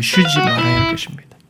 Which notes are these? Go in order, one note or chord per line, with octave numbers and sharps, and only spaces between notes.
B4
F5
F#4
D#5
E4